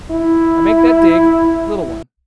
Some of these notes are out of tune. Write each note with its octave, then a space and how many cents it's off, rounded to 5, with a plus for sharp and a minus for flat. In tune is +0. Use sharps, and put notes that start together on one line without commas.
E4 +0